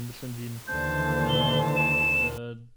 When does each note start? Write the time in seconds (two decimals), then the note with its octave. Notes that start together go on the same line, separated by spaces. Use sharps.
0.68 D#2 D3 E3 C5 A5 G6
1.29 G7
1.76 E7